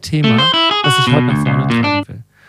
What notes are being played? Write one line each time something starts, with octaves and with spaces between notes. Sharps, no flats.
A3
C5
E4
G#4
F#4
B2
D2
C#2
A#2
D4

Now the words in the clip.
Thema, was ich heute nach vorne treiben will.